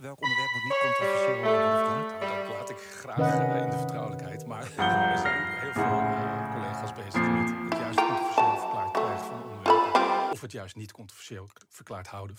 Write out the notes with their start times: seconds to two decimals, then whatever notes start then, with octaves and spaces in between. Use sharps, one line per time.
0.23 B5
0.71 C#5
1.01 G3
1.44 A3
2.22 G3
3.17 C3 D#3 C#4 B4 D#5 F#5
4.78 E1 G2 F3 F#5 G6 G7
5.25 F6 A#6 C7
5.76 A#1 A2 C#3 E4 F#5 C6
7.14 F2 A#2 F3 C7
7.72 E4
7.98 F4 G5 A#5
8.38 F#3 A5
8.95 F#3 A3
9.66 F4 A4 B5
9.95 G3 C4 F4